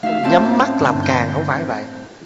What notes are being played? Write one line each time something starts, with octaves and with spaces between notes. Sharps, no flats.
A3 D#4 F#4 E5 F5
A2 C4 C#4 F4 D#5 A5
G2 D3 D#4
G6
C4